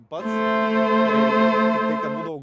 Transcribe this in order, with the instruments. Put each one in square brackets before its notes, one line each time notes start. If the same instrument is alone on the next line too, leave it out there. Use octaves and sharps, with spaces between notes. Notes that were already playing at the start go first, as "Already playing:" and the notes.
[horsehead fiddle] A3 C5